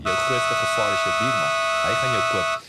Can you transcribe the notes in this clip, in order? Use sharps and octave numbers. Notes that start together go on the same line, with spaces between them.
E5 C#6 D#6 E6 F#6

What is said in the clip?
jou grootste gevaar is jou buurman. Hy gaan jou koop